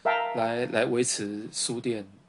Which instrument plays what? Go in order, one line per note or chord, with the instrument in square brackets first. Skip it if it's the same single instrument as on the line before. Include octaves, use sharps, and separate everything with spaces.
[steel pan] A#4 E5 F5 G5 A5 A#5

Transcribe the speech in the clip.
来来维持书店